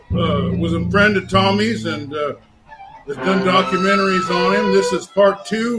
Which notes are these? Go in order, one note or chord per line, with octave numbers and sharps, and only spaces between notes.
F2 A#2 F3 G3
A2
C3
E6
B4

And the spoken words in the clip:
uh, was a friend of Tommy's and uh, has done documentaries on him. This is part two.